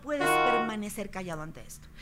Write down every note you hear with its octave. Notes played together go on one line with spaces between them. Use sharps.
D#3 F4 F#4